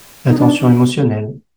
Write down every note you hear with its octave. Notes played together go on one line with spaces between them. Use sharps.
D#4
D4